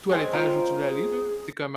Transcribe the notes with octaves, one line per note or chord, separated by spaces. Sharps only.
G#3 C4 C#4
F4 A#4 C5
G#4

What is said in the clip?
tout à l'étage où tu voulais aller. là. T'es comme